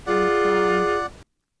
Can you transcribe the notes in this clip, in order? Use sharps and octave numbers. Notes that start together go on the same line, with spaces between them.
F4 G#4 D5 F#5